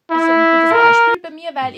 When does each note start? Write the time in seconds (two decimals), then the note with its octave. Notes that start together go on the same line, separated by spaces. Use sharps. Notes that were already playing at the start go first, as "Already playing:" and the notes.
0.10 E4
0.73 A#4